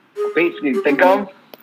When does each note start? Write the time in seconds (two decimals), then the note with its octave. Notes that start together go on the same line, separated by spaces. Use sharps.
0.17 G#4
0.74 G4
0.89 C#4
1.03 C4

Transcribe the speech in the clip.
basically think of.